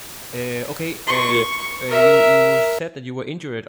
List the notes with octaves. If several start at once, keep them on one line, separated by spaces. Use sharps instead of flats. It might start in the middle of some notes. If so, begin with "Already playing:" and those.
C#6
A#4 E5